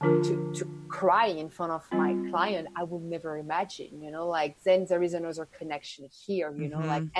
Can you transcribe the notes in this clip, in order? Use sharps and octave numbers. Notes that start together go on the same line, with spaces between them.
D3 F3 D4 F4 A#4
G3 C4 F4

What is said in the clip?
to to cry in front of my client i would never imagine you know like then there is another connection here you know like mm-hmm.